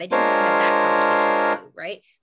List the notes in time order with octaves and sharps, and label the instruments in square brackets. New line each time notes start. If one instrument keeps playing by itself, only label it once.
[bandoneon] G#3 D4 F4 A#4 C5 C#5